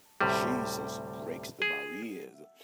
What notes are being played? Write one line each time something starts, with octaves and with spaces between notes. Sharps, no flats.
D2 A2 C3 G3
G#4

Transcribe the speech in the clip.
Jesus breaks the barriers